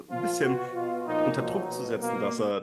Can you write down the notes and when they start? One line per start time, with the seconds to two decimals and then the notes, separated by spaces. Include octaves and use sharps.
0.10 A#2 F3 F4
0.42 B2 F#4
0.73 B2 F4
1.05 A#2 F3 D#4
1.37 A#2 F3 F#3
1.68 B2
2.00 B2 A#3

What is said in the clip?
ein bisschen unter Druck zu setzen, dass er